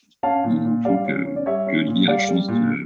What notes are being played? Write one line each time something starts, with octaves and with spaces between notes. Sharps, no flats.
C#4 F5 A5
A#2
A#2
G3 D5 F5
C#4
C#4
D5
G3 C#5 E5
C#4
A#2
G3 D5 F5
G3
A#2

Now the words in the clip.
les enfants que, Olivier a la chance